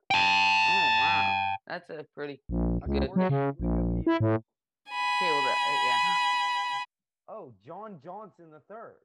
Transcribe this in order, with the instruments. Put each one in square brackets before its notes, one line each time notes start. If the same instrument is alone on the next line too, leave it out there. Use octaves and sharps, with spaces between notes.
[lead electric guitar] G5 A5
[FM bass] A#1
C#2
F#3
C#3
A#1
E4
A2
[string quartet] G#5 B5